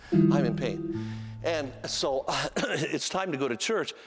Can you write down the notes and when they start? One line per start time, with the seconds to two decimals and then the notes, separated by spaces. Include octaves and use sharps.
0.12 D#3 F3 G3 E4 F4
0.95 A2